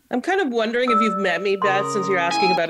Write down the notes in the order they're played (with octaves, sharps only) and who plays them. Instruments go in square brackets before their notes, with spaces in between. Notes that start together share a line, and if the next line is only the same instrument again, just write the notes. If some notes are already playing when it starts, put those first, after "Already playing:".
[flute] D5 [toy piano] E6
[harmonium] C#3 A#4 [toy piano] C6 [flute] D#6
[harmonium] A#3 [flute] E4 [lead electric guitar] G#5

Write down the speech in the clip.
I'm kind of wondering if you've met me, Beth, since you're asking about